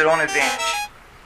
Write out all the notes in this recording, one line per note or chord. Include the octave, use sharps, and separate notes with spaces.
A#5
G4
B3 C4 G#5
A#4 E5 E6
G#5